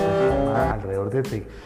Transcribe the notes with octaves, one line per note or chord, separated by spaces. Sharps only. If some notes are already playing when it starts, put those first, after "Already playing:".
Already playing: E3 G3
C3
C#3
C3 E3